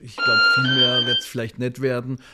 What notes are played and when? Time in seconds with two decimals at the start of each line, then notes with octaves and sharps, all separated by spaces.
0.20 F6
0.67 G6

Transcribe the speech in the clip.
Ich glaube, viel mehr wird es vielleicht nicht werden.